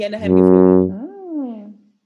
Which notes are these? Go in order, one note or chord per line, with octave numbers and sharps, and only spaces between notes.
F#2